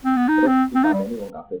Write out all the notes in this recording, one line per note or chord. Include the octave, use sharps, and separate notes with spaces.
C4
B3
D#4
C4
C4
D#4
G3